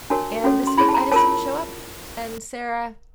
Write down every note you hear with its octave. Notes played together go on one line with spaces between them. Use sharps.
D4 F#4 A#4 C#5 A5
C#4 F#4 A4 C#5
C6
E4 G#4 C#5 B5
A5
A#5
F4 A#4 C#5 A5